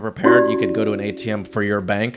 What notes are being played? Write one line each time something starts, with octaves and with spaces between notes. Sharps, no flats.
C#4 E4 F#4 G4 D5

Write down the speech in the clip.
prepared, you could go to an ATM for your bank